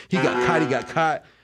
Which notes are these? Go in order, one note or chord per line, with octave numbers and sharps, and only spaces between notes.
C3
F2
B2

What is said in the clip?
He got cut. He got cut